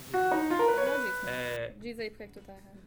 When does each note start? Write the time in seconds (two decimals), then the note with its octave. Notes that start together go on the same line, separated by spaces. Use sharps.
0.14 F#4
0.31 D#4
0.50 F4
0.59 A#4
0.68 B4
0.78 C#5
0.87 B4